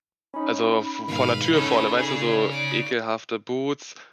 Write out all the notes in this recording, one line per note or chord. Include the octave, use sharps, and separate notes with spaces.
C#4 D#4 B5
G#2 B2 D#3 B4 F5
C#3 C#4 D#4 A4 B5
G#4 D5
D6